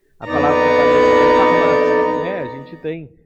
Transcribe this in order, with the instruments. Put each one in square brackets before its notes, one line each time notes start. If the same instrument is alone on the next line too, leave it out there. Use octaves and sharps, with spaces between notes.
[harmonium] F2 D#4 D5 [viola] B3 A#5